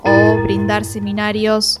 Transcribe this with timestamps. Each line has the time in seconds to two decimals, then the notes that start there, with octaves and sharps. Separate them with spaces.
0.05 F#2 A2 E4 A#4 A#5 A6